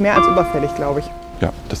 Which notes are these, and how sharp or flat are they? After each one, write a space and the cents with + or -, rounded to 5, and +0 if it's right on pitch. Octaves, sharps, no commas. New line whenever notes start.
F4 -20 D6 +0